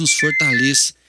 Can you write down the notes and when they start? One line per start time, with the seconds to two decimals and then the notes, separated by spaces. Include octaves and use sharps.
0.07 D7
0.19 A6
0.30 C7
0.53 A6